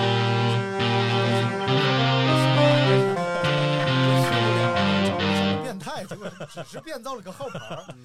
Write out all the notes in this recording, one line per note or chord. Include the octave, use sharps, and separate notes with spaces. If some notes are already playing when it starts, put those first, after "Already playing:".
Already playing: A#2 G3
A#2
C3 G3
D3
C3
A#3
D#4
D4
G3
F3
D3
C3
A#2
G2
G3
F3
G2 D#3